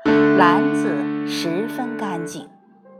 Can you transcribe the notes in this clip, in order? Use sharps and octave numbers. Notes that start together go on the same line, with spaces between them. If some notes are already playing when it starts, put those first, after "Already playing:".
D3 A3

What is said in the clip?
篮子十分干净，